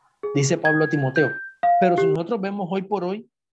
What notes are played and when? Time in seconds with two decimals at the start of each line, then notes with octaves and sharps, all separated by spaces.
0.23 G#4
0.65 G#6
1.16 G6
1.63 F5
1.98 G4